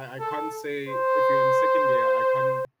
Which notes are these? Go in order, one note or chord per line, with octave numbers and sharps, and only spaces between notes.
A4
C5